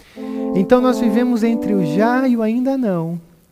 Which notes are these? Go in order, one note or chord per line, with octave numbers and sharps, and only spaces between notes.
A3 C4
A3 C4
B3 D4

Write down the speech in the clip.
Então nós vivemos entre o já e o ainda não,